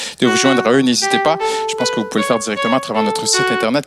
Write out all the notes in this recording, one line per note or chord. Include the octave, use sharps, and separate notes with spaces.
F#4
G4
A4
B4
C#5
C#5
A4
F#4